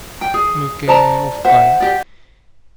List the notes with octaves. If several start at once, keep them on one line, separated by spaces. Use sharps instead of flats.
G5
G#4
C5 D5 A5 A#5
C5 E5 F#5
G4 D5